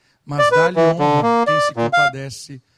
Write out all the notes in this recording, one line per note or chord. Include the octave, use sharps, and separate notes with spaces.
D5
B4
E3
D3
A#3
D5
A#2
F5